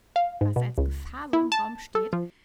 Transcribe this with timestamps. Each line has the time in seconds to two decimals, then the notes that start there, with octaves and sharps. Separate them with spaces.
0.16 F5
0.41 G#2
0.56 B2
0.78 C#2
1.33 E4
1.52 A5
1.95 A4
2.13 F3